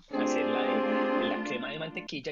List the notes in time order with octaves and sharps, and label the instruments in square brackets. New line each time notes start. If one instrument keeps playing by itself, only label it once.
[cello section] A3 D4 F4 [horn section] C4 G4 G#4